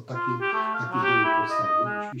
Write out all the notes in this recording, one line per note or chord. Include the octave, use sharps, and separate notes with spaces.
F4
G4
A3
F5
F#3
G4
E4
D#5
D#5
G#3